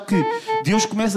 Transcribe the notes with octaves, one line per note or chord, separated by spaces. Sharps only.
A#4
A4
A#4
A4
A4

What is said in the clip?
que Deus comece